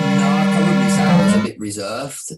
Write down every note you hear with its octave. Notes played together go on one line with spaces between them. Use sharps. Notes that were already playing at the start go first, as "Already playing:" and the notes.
Already playing: D#3 G3
D#3
F3
G3
G#3